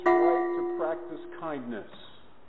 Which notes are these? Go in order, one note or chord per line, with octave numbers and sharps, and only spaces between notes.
F4 G#4 E5 F#5